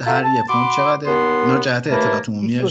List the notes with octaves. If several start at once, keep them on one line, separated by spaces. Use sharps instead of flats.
F4 F#4 A4 E5 A5 A#5
A5
F#4 B5 C6 D6
D#2 B3 C6
D#2 E3 A3 A#3 A5 B5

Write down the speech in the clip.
هر یه پوند چقدره؟ اینا جهت اطلاعات عمومی